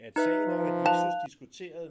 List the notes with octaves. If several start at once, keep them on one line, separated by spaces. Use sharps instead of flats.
D#4 B4 E5
F3
F5 A5 F#6 F7